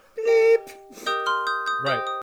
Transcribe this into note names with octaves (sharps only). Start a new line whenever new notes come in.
G4 D#5 G5
G4 A#4 D#5 G5 D#6 G6
C6 F6
D#6 G6
D#6 G6
G4 C5 D#5 G5 D#6 G6
D#6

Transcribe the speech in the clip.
bleep. Right.